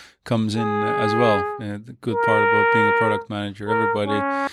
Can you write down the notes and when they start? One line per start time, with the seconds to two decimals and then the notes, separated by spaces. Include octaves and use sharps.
0.57 G#4
2.12 A#4
3.68 A#4
4.06 C#4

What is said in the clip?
comes in as well. Uh, the good part about being a product manager, everybody